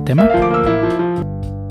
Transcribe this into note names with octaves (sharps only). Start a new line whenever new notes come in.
A#3 E5
F3 F5
D6
A#3 E6
E4
F3
F3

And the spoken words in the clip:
tema.